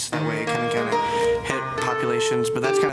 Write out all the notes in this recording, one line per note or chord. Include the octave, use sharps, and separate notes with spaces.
D#3
A#3
G#3
A#4
C3
A4
G4